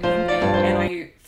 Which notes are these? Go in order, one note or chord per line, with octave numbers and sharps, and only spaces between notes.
F3 C5
D5
G2
C5